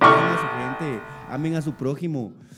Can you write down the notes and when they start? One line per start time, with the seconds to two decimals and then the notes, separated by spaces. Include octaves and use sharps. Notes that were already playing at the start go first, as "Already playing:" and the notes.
0.01 A1 C3 D5 C#6 F6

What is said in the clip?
quieran a su gente, amen a su prójimo.